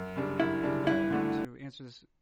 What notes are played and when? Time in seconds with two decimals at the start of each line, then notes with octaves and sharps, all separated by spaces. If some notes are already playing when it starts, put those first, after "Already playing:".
Already playing: F#2
0.16 C#3 G3 D4
0.40 F#2 E4
0.63 C#3 G3 D4
0.87 G2 E4
1.10 D3 A3 D4 F#4